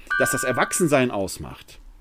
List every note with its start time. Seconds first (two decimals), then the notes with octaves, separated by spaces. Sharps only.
0.10 D6 F#6 G6